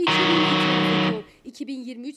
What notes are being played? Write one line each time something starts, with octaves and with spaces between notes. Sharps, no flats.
D#3 F#3